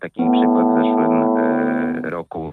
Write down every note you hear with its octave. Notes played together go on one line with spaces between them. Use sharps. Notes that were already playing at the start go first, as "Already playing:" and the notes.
A2 B3